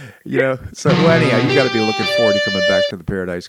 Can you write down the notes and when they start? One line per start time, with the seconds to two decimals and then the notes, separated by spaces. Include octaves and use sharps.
0.87 F3 F#3
1.07 B2
1.50 G4
2.03 D5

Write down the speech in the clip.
You know. So, well, anyhow, you got to be looking forward to coming back to the Paradise